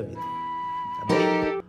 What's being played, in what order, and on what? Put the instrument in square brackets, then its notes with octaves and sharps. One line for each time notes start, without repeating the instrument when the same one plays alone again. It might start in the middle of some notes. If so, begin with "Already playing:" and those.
[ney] B5
[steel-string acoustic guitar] D#4 A#4 [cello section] G4 A4